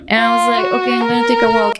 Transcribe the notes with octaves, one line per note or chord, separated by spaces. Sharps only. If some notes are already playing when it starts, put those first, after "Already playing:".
F4
F#4
A#4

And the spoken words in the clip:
And I was like, okay, I'm gonna take a walk.